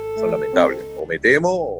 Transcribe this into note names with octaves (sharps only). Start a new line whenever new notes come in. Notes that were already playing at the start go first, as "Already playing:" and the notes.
Already playing: A4
A3
C4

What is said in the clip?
son lamentables, o metemos